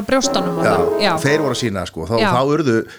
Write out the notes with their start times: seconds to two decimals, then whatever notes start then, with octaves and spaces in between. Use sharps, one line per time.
0.23 E2 D#3 F#3 C4 C#4
0.40 G#4
0.57 E2 D#3 F#3 C4 E4
0.69 A4
0.74 G#4
0.90 A2 G#3 D#4 E4
1.24 A2 G#3 D#4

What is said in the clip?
á já, þeir voru að sína sko, þá, þá urðu